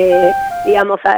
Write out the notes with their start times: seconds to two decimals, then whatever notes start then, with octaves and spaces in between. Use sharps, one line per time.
0.12 G5
0.51 F5